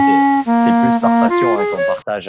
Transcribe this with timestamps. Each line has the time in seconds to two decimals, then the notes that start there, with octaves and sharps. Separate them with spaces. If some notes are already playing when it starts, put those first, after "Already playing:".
Already playing: C#4
0.46 A#3
1.01 A#3
1.29 F4
1.57 G#4
1.76 C#5